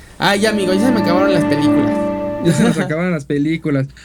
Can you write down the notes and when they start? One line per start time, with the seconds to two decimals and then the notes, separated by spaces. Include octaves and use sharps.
0.34 A2 G3 D4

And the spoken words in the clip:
Ah, ya, amigo, ya se me acabaron las películas. Ya se nos acabaron las películas.